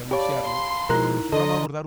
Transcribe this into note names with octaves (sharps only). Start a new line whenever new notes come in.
G4 C#5 D5 F5 A5 B5
C6
B2 F3 G#3 D#4 E4 A#4 A#5 F#6
D3 D4 A4 D#5 A#5 C6